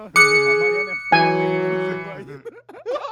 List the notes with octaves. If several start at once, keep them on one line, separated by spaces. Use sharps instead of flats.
G#4 D6 D#6 F#6 C#7
E3 F#3 G#5